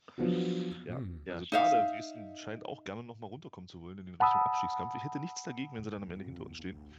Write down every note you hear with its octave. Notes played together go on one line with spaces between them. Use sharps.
F3 F#3 B3 D4 F#4
D#4 E5 F5
F#5 A5 B5 D#6 E6